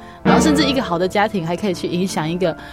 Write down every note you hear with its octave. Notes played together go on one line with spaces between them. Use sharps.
D#2 F#3 A#3 A4 D5